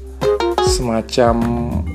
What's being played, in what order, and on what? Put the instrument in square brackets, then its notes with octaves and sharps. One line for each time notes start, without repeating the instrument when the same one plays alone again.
[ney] G#4 [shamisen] C5
[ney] F4 [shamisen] A#4
[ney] F#4 [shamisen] G#4